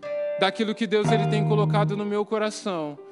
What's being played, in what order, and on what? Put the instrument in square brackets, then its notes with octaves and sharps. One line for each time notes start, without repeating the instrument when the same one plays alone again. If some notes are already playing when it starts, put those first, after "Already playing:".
[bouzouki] G3 D4
[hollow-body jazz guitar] D#2 F5 [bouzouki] F4 A#4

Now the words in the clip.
daquilo que Deus ele tem colocado no meu coração.